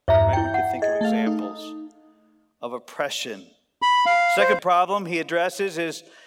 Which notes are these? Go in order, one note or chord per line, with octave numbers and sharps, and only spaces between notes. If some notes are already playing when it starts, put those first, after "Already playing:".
E2 G2 C#5 E5 A#5
E4 G5 G6
F#5
G#4 D#5
A3 A4 F5
D#4
B5
F5
C5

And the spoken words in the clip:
right? We could think of examples of oppression. Second problem he addresses is,